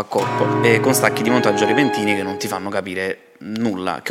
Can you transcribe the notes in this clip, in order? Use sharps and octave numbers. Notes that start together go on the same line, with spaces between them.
A#2 C#3 F3 D#4 F#4
G#5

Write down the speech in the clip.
a corpo e con stacchi di montaggio repentini che non ti fanno capire nulla, che